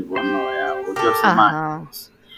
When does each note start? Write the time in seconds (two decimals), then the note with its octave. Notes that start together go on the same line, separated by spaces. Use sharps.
0.16 G4 C5 G5
0.96 G4 A4 A#4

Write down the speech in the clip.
vos no, o yo sé más.